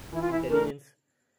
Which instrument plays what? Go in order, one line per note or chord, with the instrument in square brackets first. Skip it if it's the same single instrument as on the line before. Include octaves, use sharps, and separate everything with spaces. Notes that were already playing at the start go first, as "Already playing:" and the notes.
[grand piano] E3 [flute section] E4
[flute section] F4
E4
[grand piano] A3 D4 [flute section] A#4